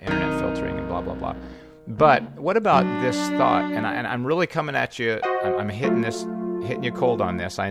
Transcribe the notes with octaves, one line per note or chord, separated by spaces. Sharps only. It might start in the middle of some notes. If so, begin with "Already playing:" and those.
B1 D#3 F#3 C4 D#4
C#3 A3 A#3
F#3 D4
F#4 C5 D#5 F#5
F#3 A3 F4